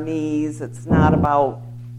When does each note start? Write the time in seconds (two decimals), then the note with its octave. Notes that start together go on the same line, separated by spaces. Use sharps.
0.89 F#1 F2 D3 F#3 A#3